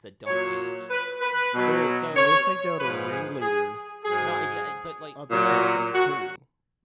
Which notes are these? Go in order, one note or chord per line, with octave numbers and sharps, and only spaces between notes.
A#2 F#3 C#5
B4
B4
B2 F#3
C#5
G#2 F3 B4
G#4
G#4
G#2 F#3 G#4
A#2 F#3
F#4